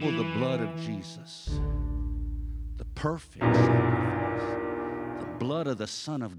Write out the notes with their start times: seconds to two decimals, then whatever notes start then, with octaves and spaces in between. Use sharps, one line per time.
0.01 E3
1.47 A1 D2 D3
3.41 B1 E2 G2 A#2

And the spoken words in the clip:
will the blood of Jesus, the perfect sacrifice, the blood of the Son of